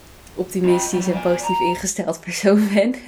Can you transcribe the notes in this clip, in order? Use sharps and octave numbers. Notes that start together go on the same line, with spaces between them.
F4 D#5
F#3 G3
D5 G#5
A#5